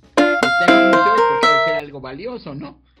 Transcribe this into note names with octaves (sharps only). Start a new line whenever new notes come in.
D4 F4 F5
F5
C4 E4 F5
C5
A#4
E5